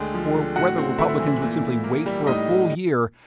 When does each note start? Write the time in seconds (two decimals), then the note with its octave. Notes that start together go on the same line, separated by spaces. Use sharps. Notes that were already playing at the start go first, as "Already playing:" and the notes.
Already playing: D2 D3 G#3 G5
0.14 F3
0.35 D3
0.56 A2 F#4 F#5
0.78 C4
0.98 A3 E4 E5
1.20 E3
1.42 A#2
1.63 A#2
1.84 A#3
2.06 G3
2.27 A2 D#4 D#5
2.48 A2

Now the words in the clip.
or whether Republicans would simply wait for a full year